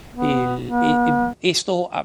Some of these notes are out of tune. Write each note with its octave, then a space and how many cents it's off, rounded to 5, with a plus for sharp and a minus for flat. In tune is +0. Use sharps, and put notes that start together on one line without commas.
B3 +10
B3 -45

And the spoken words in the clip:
e, esto,